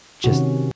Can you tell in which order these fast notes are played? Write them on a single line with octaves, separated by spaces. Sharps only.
F#4 C3 D#3 C#4